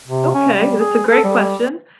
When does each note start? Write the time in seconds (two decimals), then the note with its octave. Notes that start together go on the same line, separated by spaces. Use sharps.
0.07 C3
0.34 C#4
0.56 G3
0.80 G#4
1.11 A4
1.24 G3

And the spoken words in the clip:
Okay, that's a great question.